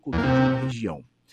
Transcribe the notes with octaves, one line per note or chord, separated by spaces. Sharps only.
E2
A#3
C3